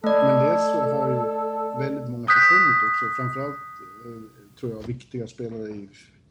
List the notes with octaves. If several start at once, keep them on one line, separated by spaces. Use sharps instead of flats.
A3 A4 D5
D#6 F#6 G6 B6